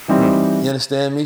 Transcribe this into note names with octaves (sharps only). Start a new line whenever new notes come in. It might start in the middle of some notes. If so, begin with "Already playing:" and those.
E3 G3 C4 D#4 G4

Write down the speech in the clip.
Hmm. You understand me?